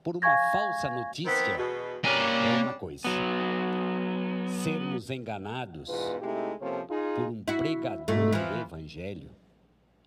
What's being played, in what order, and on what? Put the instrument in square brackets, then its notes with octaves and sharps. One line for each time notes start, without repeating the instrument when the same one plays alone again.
[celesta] F5 G#5 C#6 G#6 A#6
[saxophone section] D#3 B3 C4
E2 B2
[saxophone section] G3 C#4 D4 [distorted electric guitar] A#3 G#5
[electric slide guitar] F#3 B3
[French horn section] E2 G#2 B2 F4 B4
C3 G#3 A3 D#4 E4 G4
C3 F3 A#3 C#4 A4 C5
D#4 F4 G#4
[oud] E4 F#4
G#2 A3
E3 F3